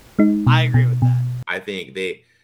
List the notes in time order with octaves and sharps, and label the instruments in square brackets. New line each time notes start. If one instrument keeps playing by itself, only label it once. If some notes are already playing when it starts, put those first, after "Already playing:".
[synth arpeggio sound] G#3 D#4
B2
B2
B2